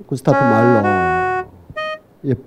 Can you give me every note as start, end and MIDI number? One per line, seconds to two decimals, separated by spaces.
0.31 0.80 61
0.83 1.40 66
1.77 1.94 75